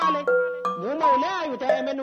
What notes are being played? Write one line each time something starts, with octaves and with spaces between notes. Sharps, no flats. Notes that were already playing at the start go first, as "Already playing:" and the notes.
C#6
B4
D6
B5
D#5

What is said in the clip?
علي مو مولاي دائما